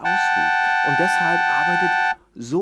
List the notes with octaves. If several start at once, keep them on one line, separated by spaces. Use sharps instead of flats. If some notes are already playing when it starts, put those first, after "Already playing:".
F#5 G5 A5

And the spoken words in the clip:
ausruht. Und deshalb arbeitet so